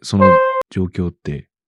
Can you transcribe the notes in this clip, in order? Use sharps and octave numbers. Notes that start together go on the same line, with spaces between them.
C5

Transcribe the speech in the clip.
その状況って。